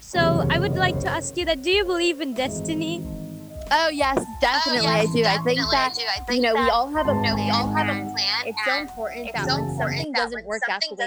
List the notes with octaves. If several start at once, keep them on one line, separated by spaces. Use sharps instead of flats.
F#1 E2 C3 F#3 C#5
C#5
D#5
C#5
C5
C#5
C#5
C5
E5
G#1 G#2 E3 A3 D#5
D#5
E5
F#5
G#5
A5
C6
A1 A2 E3 A3 A5
C6
C6
C#6
C6
F#5
C6
G#1 G#2 D#3 G#3 A5
G#5
F#5
G#5
F#5
F#5
E5
F#1 E2 C#3 F#3
A5
G#5
F#5
E5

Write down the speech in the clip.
So I would like to ask you that: Do you believe in destiny? Oh yes, definitely oh, yes, I do. Definitely I think that I think you know that, we all have a plan. You know, we all have a plan. It's so important that when something that doesn't work